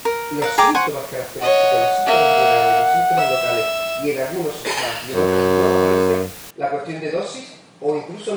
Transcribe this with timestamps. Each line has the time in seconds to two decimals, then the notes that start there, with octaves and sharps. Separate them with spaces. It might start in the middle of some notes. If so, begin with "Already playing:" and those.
0.05 A#4
0.42 A#4 F5 F#5
0.58 G#4 G5 A#5 D6
0.75 C5 F#5 G#5 C#6
1.42 C#5 D#5 F#5
2.07 A#3 E5
3.17 E5 E6
5.14 F#2